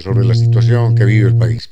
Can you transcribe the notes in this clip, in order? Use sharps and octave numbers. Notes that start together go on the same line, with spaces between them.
A#2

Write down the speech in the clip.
sobre la situación que vive el país,